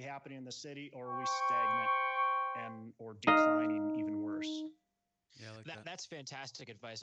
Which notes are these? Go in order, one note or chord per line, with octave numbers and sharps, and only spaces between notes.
C5 G5 C#6
D#4 D#5 F5 A#5